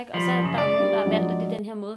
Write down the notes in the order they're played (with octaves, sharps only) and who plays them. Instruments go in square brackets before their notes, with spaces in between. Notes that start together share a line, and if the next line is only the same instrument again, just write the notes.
[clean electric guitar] F3 G3
F#2 C#3
D5
[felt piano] G3
F3 F#3 G#3